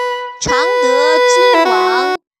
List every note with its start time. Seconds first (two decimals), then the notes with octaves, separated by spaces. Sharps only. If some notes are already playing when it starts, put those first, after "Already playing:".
Already playing: B4
0.49 B4
1.54 E4
1.65 F#4